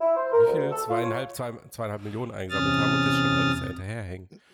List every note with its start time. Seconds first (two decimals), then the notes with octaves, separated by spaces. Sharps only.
0.01 E4
0.16 C5
0.32 A#4
0.46 D2
0.71 A4
0.89 F4
1.02 C#5
2.50 E2 C3 C#4 D#6 F6 A6